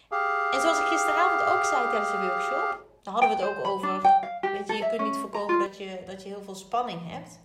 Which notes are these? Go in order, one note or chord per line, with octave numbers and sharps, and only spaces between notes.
G4 G#4 F5
G5
C5
B5
D4
G5
F5
G4
A4
E5
C#4
A#5
F4